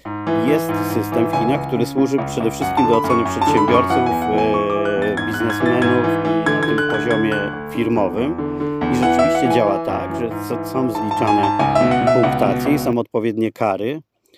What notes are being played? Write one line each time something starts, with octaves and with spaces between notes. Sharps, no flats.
G#2
E3
E3
G#2
G#2
E3
C#2 G#5
C#2
C#3
C#3
C#2
C#2
F#2 F#5
A5
D3
B5
F#2
C#6
F#2
A5
D3
B5
F#2
C#6
E3 F#5
E2 G#5
F#5
E3
G#5
E3 C#6
D6
E3
F#6
E2
A6
G#2 G#6
F#6
G#2
G#6
E3
A6
G#2 G#6
E3
E3
D3 G#6
G#6
D3
F#6
D2 F#6
G#6
D3 G#6
D2 F#6
D2
D3
E2
E2
D3
D3
E2
E3 F#5
E5
E3
F#5
E3
G#5
E3
F#2
E3
G#2
E3
E3
G#2 A5
A5
G#2
G#5
G#2
A5
C#2 G#5
E5
B2
F#5
B2
E5
C#2 F#5
B2
C#2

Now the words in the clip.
jest system w Chinach, który służy przede wszystkim do oceny przedsiębiorców, e, biznesmenów i na tym poziomie firmowym. I rzeczywiście działa tak, że są zliczane punktacje i są odpowiednie kary